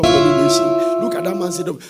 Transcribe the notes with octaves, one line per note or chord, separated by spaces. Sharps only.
E4 F4 C#5 E5